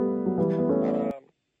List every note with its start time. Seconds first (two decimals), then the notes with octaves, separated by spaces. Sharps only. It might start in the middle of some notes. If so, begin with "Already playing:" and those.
Already playing: G3 A3 B3
0.26 F#3
0.38 E3 G3
0.58 B3
0.69 A3 C#4